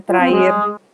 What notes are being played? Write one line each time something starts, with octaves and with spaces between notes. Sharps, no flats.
F4
C4
G#3